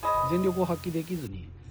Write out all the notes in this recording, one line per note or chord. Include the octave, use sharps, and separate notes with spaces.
G#4 B4 C5 D#5